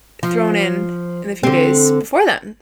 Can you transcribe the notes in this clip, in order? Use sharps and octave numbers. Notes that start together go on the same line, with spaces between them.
F3
D3 C4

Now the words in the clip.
thrown in in a few days before then.